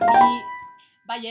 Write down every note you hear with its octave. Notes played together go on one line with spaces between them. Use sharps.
F5
A#5
G5
B5